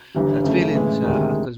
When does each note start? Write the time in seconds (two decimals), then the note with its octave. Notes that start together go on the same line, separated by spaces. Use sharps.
0.15 G1 G2 E3 G3
0.44 F#2 C#3 E3 A3
0.73 A2 E3 G#3
1.02 D2 C3 D#3 G#3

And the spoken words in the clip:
זה התפילין, שהקדוש